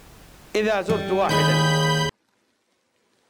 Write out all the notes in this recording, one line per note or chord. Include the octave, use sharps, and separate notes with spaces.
G3
D#2 G#4 B5 G6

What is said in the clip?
إذا زرت واحدا منكم.